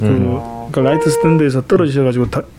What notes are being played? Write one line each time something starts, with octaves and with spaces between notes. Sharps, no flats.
A#2
A#4